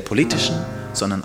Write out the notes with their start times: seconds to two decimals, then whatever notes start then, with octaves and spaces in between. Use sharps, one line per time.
0.22 A#2
0.31 G#2 C3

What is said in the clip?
politischen, sondern